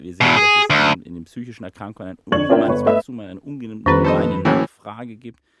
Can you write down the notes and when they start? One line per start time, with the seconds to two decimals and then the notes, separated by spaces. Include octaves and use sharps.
0.21 E2 B2
0.37 G#4
0.70 D2
2.32 F2 D4 C#6 G#6 F#7
2.50 C#4 D4 F4 A#4 E5 G5
2.67 G1 B4 C#5 C#6
2.86 A3 B4 D#5 E5
3.86 G1 F2 D#3 C#4 B4
4.04 A4 C5 D#5
4.45 F#1 A2 E3